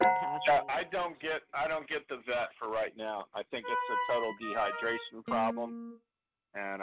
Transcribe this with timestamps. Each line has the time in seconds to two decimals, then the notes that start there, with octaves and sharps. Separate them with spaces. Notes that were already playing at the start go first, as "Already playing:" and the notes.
0.01 C5 F#5 A#5
3.63 B4
3.95 B5
4.41 D#5
4.72 A#4
5.28 A#3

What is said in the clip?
passes. Yeah, I don't get I don't get the vet for right now. I think it's a total dehydration problem, and